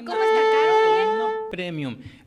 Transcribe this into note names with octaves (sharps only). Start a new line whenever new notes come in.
A4